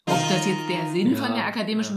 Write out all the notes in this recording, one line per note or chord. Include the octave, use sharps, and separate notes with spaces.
D#3 D#4 F4